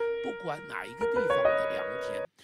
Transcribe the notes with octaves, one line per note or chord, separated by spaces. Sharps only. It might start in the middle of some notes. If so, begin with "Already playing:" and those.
Already playing: A#4
A#4
B4
C#5
D#5